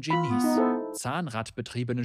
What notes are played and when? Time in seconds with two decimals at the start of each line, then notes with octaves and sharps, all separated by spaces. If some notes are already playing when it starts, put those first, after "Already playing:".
0.10 F4 B5
0.27 B3
0.44 D#4
0.56 E4 A4 C5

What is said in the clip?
Genies. Zahnradbetriebene